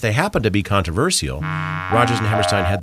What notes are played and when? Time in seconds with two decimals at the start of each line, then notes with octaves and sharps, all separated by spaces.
1.41 F#2 D#3
1.92 C4 G5
2.33 D#5 F5 G5